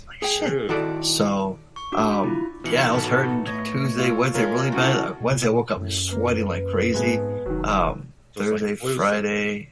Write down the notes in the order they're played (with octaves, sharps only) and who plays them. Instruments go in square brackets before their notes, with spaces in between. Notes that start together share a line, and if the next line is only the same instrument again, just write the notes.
[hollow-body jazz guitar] G#4 G5
D#3 E4 F#4 A4 D5
[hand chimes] C#6
D4 F#4 D6
B5
E4 F4
[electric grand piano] B2 E3 C#7 [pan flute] D#4
[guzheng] A2 A3 B3 [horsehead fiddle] F#4 A4
[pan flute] A3 [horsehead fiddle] C#5 [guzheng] D#5 [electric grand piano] G#6
[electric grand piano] F4 [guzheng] A4
[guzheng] G#3 A3 [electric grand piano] F4 A#4 [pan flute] C#5
[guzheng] C#3 [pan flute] E4 [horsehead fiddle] F#4 A4
[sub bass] A#2
[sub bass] F#2 [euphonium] A2
[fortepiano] A#3 [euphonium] B4
[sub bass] G#2 [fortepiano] G#3 A3 B3
[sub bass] F1 [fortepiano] D#3 F#3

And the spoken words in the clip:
I'm like, shit. Dude. So, um, yeah, I was hurting Tuesday, Wednesday really bad. Uh, Wednesday I woke up just sweating like crazy. Um, So it's like Thursday, Friday.